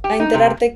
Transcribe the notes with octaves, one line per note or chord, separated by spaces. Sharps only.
G4
D#4
C3